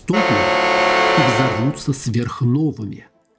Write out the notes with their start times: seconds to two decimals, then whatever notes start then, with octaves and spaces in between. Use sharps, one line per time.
0.14 A2 D3 F3 F#3 A3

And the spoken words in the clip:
топлива и взорвутся сверхновыми